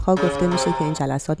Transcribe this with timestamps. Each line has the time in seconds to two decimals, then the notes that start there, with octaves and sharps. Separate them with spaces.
0.17 C#3
0.51 C3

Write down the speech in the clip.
ها گفته میشه که این جلسات